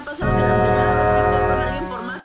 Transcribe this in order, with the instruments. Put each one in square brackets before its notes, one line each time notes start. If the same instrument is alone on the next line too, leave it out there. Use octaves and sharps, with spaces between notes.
[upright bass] D#1 [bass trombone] G#2 [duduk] F#3 [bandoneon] F#4 D#5